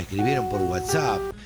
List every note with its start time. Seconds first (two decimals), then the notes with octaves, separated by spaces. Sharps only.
0.19 F#4
0.54 F#4
0.89 G4